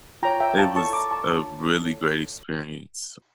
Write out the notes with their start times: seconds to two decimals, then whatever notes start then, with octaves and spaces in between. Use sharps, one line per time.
0.23 F4 C#5 G5 A#5
0.40 E5 G5
0.58 F5 A5
0.76 E4 A4 C#5 A5 C#6
0.93 A#5 D6
1.11 A5 C#6
1.29 D4 F4 C#5
1.82 E4 A4 C#5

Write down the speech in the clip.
it was a really great experience.